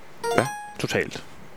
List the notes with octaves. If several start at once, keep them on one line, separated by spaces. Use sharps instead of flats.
A#4
F5
C6
G#5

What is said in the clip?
Ja. Totalt.